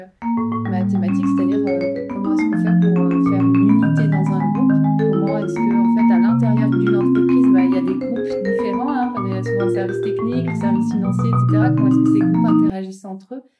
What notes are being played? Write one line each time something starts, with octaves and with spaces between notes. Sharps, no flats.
A#3
A2
A2
G3
G3
G3
C#4
C#4
C#4
G#4
C#5
C#5
B4
B3
D#4
A3
F3
F3
G#4
C#4
C#4
A#2
C#4
C#4
B3
D#3
D#3
G#3
B3
G#3
C4
D#3
G#3
A4
E4
C#5
F4
A#3
A#3
A#3
A#3
A#3
C3
A#3
C#4
F4
F4
C4
F4
C4
C4
B3
D4
D4
C5
G#4
C5
A#4
B3
B3
D4
B3
A#2
D4
A#4
F4
B4
G4
G4
A2
E3
A3
A#3
D4
F#3
B2
B2
B2
D#4
D3
C4
D#4
D#4
F3
A#3
D#4